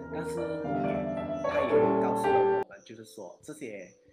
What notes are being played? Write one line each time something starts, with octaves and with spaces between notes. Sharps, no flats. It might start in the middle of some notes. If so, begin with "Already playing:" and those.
Already playing: E2 C#3 E3 A#4
A#4
D5
E2 D3 G3 F5
E5
D5
E5
E5
C#5
D5
C#5
A#2 G3 C#4 E4 A4
G4